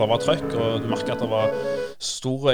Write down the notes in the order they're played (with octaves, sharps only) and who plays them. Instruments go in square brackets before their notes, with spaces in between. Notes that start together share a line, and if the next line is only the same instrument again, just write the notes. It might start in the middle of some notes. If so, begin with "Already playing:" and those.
Already playing: [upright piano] C#3
G#3
[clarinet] B4
[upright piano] C#2
[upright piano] A1 [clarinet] A4
[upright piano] G#2
A1
[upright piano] A3 [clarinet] B4
[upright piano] A3
A3
[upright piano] C#3 [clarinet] C#5
[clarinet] B4
[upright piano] G#3
[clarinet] C#5
[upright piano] G#3 [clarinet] B4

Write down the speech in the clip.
det var trøkk, og du merker at det var stor